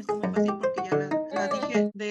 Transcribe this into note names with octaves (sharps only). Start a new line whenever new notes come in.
G#4
F#2
G#3
G4
C5
F#4
D3
D#4
F#4
D5
D4
G#3